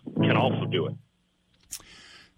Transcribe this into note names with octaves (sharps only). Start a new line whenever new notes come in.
A2 C#3 E3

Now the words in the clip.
can also do it.